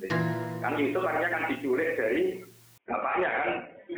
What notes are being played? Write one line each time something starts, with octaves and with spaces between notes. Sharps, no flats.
A#2 E3 F4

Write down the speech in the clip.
Kan itu akhirnya kan diculik dari bapaknya kan.